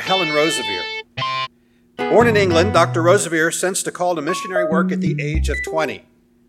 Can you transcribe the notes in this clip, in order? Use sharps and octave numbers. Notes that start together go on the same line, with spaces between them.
A4
C3 C6
B3 G#4
D#1 G#2 D#3 F#3 C4
F#2 B3
B2
C#6
D#5
F#3
D3
C2
B6
G4